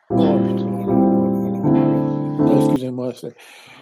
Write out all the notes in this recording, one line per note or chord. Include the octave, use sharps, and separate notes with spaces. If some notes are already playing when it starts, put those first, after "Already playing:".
A#2 G3 C4 E4
A#2 G3 C4 E4
D3 A3 C4 E4
D3 A3 C4 E4